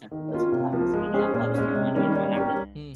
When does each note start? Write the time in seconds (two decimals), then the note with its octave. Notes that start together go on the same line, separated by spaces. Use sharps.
0.11 D#3
0.32 A#3 C#4 F4
0.52 C3
0.73 F3 A#3
0.94 G#3
1.14 C#4 G#4 C5
1.33 A#2
1.54 G#3 C#4
1.74 C3
1.95 D#3 G3 A#3 C#4
2.15 G3
2.36 C#4 G4 A#4